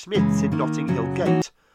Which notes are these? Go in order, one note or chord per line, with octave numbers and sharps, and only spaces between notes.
F#2 C#3 E3 G#3
D#3 A#3 D#4
F#2 C#3 F#3
E3 A#3 D#4 F#4 C#5